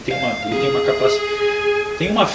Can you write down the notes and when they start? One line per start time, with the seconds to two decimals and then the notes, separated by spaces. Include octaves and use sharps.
0.11 F5
0.52 G#4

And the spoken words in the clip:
tem uma, ele tem uma capacidade, tem uma,